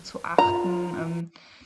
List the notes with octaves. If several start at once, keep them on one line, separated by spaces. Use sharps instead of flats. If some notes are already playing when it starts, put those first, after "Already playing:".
F4 A#5